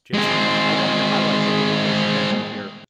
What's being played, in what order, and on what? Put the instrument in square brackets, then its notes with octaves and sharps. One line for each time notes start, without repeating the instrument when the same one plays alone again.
[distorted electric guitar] G#3 C4